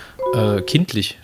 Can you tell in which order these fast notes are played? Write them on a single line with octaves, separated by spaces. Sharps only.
C5 B5 F#4